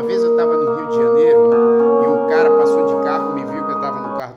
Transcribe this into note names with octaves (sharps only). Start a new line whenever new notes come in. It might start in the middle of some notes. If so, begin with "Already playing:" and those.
Already playing: A#3 B4
D#4
D#4
A#3
A#3
A#3
B2
C#4
A#4
G#3
C#4
D#4
B4
D#4
B4
C#4